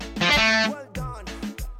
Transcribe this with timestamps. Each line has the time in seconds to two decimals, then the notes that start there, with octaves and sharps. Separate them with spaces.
0.22 F3
0.30 D4
0.38 A3